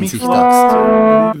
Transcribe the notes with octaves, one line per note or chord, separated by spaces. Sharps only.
B3
A3